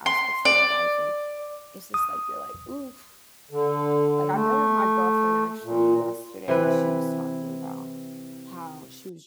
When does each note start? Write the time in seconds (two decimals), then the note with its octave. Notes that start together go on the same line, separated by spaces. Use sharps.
0.06 C6
0.45 D5
1.94 D#6
3.51 D3
4.32 A3
5.63 A#2
6.48 C3 E3 B4